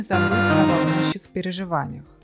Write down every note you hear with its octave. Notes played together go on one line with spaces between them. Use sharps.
G2 F4
G2 F4
D#3 D#4
D#3 C4
D#3 C4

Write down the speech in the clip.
забыть о волнующих переживаниях.